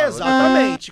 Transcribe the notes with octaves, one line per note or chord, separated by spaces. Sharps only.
C4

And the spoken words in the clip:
coisa. Exatamente.